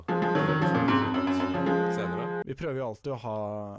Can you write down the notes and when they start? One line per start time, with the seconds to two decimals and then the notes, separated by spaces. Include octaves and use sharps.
0.08 F3 G#3
0.22 F3 G#3
0.35 D#3 F#3
0.48 D#3 F#3
0.61 C#3 F3
0.74 A#2 C#3
0.88 G#2 C3
1.01 F2
1.14 F#2
1.27 F#2
1.40 F#2
1.54 C#3 F3
1.66 F3 G#3